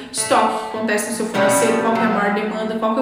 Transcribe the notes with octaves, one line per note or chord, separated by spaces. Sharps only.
A3
B2 F3 G3 B3 C#4 A5
F#3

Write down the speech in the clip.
estoque, o que acontece no seu financeiro, qual que é a maior demanda, qual que